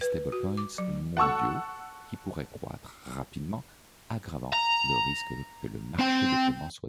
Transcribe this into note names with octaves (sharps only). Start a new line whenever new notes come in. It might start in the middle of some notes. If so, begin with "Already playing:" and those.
B4
F#4
D6
F#3
F#5 A5 C#6 E6
A#5
C4 G5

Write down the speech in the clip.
stablecoins mondiaux qui pourraient croître rapidement, aggravant le risque que le marché des paiements soit